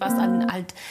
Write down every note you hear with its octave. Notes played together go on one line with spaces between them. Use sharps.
A#3 C4 C5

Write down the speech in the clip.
was dann halt